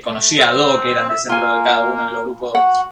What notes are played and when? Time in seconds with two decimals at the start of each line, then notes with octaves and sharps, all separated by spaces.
0.09 A3
0.38 C4
1.09 E5
1.29 A#3 F4 G#5
2.55 F#4 F#5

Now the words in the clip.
conocía a dos que eran del centro de cada uno de los grupos